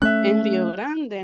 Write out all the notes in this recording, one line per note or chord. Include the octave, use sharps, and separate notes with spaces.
A3 C#4 E5 F#6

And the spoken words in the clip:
en Río Grande.